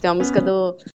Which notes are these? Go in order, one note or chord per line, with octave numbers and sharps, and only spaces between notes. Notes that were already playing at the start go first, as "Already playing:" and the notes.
B3 C#4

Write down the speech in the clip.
Tem uma música do,